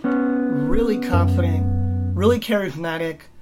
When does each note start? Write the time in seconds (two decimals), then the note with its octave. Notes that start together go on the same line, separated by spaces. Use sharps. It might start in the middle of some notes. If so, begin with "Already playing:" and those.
0.04 B3 C#4
1.13 F#2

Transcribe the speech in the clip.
really confident, really charismatic.